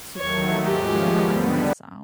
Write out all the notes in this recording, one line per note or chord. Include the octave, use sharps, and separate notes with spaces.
D#2 D#3 F#3 A3 C#5
G#2 F3 G#3 C#4 G4
D#2 D3 G3 B3